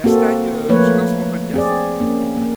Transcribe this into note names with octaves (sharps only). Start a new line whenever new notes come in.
A#3 C4 F#4 A4
F3 A3 A#3 B4 C#5
C4 G#4 D5
A#3 C#4
A#3